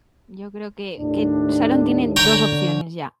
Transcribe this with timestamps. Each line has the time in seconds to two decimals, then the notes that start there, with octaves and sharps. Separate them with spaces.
0.99 D#2 A2 D4
2.16 D3 C#5 G5 A#5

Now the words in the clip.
yo creo que, Sharon tiene dos opciones ya.